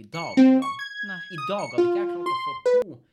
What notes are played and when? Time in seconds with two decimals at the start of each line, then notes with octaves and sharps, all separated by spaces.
0.14 C#7
0.37 C4
0.62 C#6
0.79 G#6
1.38 D#6
1.59 C#7
1.78 F4
2.26 C6
2.66 B4